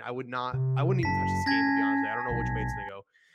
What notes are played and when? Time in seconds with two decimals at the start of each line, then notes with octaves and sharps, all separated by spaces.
0.53 C3
1.03 F#2 C#3 F#3 A5 B6
1.46 C#4 G#5 G#6 A#6
2.30 A#1 B2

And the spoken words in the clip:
I would not. I wouldn't even touch this game to be honest. I don't know which way it's going to go.